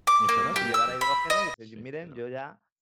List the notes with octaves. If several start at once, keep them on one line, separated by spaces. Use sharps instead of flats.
D6
A#3
G4
E6
B5
D#5